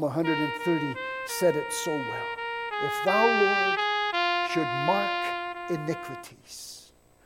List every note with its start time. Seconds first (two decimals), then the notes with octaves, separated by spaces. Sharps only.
0.24 A#4
0.59 A#4
0.95 C5
1.29 A#4
2.37 A#4
2.71 G#4
3.07 G4
3.77 G#4
4.13 F4
4.49 F4
5.54 F4
5.89 F4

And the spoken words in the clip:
130 said it so well. If thou, Lord, should mark iniquities,